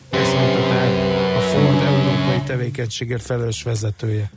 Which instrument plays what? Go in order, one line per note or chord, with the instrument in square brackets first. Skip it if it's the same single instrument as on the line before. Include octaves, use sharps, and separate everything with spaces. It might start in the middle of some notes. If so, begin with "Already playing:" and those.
[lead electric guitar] F#2 [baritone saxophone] C3 [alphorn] B4
[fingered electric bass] C#3 G3 D4 [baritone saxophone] C#4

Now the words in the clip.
Ezt mondta tehát a Ford európai tevékenységért felelős vezetője.